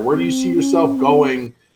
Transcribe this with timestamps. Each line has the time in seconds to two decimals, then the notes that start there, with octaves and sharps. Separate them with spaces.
0.13 C4
0.56 C#4
0.96 C4